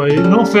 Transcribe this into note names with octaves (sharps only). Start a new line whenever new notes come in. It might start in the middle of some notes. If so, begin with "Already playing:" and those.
A4
C#4
G3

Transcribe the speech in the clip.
aí. Não foi